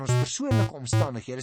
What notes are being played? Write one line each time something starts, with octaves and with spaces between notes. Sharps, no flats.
B2
A2
A2